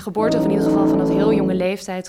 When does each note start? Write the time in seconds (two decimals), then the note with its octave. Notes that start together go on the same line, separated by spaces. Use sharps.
0.18 A1 A2 F#3 D#4
0.62 D#4
1.05 D#4